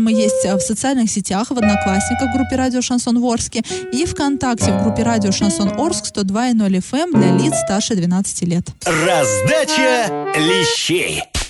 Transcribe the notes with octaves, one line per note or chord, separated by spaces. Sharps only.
C5
F2 D#5 F#5 G5
F#4
G#2 C3 D5 G#5
E4
G#3
C#3 F3 F#3 A3 A#3
E5
C5
D#4
D3
G4
A#4